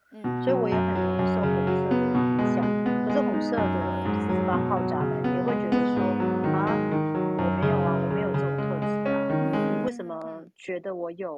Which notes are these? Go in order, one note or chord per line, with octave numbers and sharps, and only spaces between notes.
B2
F#3
F#2
F#3
F#2
C#3
F#3
B3
B2
G#3
G#3
B3
G#3
D#4
F#2
F#3
G#2
F#3
B2
F#3
C#3
B3
G#3
B3
G#2
F#3
D#3
G#3
D#3
F#3
F#2
C#3
F#2
C#3
C#3
G#3
G#3
C#4
D#3
G#3